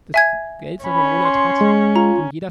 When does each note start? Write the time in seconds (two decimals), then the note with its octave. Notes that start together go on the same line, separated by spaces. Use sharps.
0.14 E5 G#5 G#6
0.84 C#4 B5
1.25 C6
1.61 G#3
1.96 F4 A#5